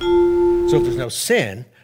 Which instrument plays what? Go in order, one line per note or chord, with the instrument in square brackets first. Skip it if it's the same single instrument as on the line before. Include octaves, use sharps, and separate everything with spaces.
[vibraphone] F4 A5